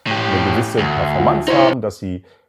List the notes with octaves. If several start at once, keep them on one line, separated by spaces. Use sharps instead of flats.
A2 G4
D2
F4
D#4 E4 C5 C#5